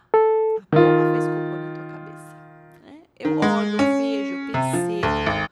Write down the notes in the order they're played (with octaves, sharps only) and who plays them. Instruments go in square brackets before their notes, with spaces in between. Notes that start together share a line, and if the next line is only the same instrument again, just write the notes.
[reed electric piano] A4
[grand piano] D#3 F4
[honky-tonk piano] D#3
G#3
C#4
C3
F3
D2
G#1